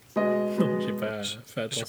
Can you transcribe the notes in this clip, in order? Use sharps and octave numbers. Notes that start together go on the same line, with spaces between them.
B2 G#3 B3 D#5
B2 G#3 B3